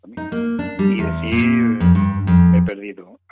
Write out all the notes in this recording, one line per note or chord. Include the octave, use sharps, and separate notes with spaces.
D#4
A#3
D4
G3
E2
A#2
F2
G2
F2